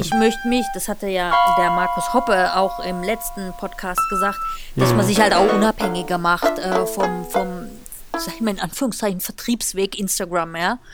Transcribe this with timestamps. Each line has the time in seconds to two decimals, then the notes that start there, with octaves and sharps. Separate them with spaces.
0.12 G5
1.31 F5 B5 C#6 F6
3.98 E6
4.81 E2 C#4 C#6 D6
5.15 A2 B3 C#4 D4
5.35 A#3 B3 E4 C#5 D5
5.48 E3 G3 B3 F#4 D#5 C#6
5.80 D3 F#3 F5
6.42 D4 F4 E5
6.72 A3 E4
7.00 B3 G#4
7.34 B4 F5
8.14 E4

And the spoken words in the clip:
ich möchte mich, das hatte ja der Markus Hoppe auch im letzten Podcast gesagt, dass Mhm. man sich halt auch unabhängiger macht äh, vom, vom, sag ich mal in Anführungszeichen, Vertriebsweg Instagram, ja.